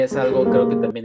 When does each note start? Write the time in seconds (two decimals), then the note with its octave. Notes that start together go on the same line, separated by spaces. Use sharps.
0.11 G#3
0.31 G3
0.45 A#3
0.50 G#3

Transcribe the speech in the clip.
es algo creo que también